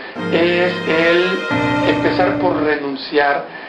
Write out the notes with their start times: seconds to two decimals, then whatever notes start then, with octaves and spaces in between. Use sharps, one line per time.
0.16 G#2 F3 A#3 A#4 C5 D#5
1.51 C2 F2 A#2 D4